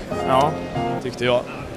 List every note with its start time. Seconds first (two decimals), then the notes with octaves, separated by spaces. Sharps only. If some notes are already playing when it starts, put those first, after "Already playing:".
0.11 F2 F3 G#3 D#5
0.19 F5
0.26 D#5
0.33 F5
0.40 D#5
0.75 C3 F3 A#3 F5